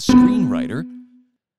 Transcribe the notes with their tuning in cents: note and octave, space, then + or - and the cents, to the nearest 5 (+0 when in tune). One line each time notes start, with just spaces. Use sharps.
B3 +15